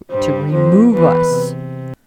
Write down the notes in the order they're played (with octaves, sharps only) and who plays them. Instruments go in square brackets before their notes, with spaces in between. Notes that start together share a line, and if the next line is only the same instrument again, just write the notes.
[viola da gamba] G2 G3 [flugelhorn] C5
[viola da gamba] F2 F3 [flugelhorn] C5
[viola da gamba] E2 E3 [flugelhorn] B4
[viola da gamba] C3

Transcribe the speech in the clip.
to remove us